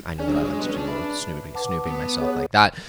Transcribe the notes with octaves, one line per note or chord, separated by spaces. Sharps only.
C#4 D4 G#4 D5 G#5
F#3
G#3
F#3
G#3
B3
C#4
D4
B4 E5 B5
B4 F#5 A5 D6
B3
G#4 C#5 F#5